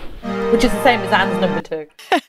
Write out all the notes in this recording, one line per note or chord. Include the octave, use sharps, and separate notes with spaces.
A#2 G3 A#3 D#5
A5
D#5